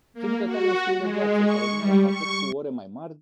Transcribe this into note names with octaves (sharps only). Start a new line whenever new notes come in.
A#3
F#4
G#3
C#6
G3
C#6